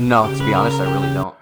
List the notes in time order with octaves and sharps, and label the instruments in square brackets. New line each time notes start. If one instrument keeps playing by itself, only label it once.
[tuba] C#3 [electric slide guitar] G4
[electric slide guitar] B4
A#4
A#4
G4
G4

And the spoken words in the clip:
No, to be honest, I really don't.